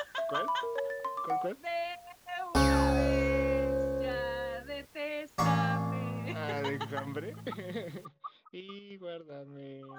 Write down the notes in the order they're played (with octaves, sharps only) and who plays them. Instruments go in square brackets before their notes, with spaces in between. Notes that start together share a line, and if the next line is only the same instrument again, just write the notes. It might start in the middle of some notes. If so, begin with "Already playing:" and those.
[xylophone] E5
D6
B5
A#4
C#5
A6
C6
D6
F#5
[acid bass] C#2 [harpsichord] C#3 C#4 [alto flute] C5
[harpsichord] A1 A#3 C#4 D4 C#6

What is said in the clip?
¿Cuál? ¿Cuál, cuál? De una vez, ya, detéstame. Ah, de hambre. y guárdame